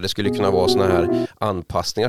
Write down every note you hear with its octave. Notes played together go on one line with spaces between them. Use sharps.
B2 G#4
G4
B2 F#4
F4
B2 E4